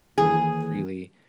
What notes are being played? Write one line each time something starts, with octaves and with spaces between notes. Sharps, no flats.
D#2 E3 G#4